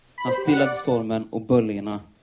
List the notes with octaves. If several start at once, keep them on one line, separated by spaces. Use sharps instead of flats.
B5
C5
G4
F#5
D5